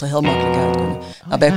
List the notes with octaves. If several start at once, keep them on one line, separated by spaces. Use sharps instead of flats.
F2 B2 A#4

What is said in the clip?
er heel makkelijk uit kunnen. Oh, nou, bij ja.